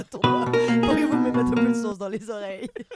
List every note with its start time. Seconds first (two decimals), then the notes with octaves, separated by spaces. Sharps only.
0.24 B2 B4
0.46 B2
0.53 A#4
0.68 A#3
0.83 G#4
0.90 D#4
1.12 B2
1.34 B2
1.56 A#3